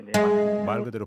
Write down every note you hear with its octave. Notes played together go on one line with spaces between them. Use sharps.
G#3